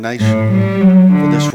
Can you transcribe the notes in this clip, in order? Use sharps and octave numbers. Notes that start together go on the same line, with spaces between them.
A2
G3
F#3
D3